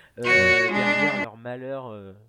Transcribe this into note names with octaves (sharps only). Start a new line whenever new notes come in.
F#4 C#5
G#3 D4